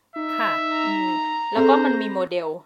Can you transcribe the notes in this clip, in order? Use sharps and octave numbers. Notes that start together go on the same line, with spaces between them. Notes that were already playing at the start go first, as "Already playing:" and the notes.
D#4 E5
A#5
C4 G#4 A4 C5 A#6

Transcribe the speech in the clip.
ค่ะอืมแล้วก็มันมีโมเดล